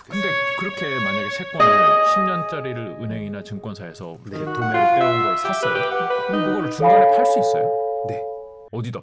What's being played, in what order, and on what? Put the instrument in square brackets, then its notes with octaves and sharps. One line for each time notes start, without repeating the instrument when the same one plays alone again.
[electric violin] C#5
C#5
[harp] G#4 D#5
[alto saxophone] D#3
F#4
F#5
F4
E5
G4
B4
G4
F#5
B4
D#4
[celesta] A4 C#5 F5 G#5 B5